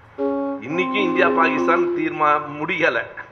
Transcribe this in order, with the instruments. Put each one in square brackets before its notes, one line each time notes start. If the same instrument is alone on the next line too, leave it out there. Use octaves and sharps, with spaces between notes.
[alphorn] C#4 [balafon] G#4
[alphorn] C4
[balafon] D#4
F4
F#4
G#4
F#4
F4
F4